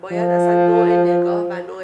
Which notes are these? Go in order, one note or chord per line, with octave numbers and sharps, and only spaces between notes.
F3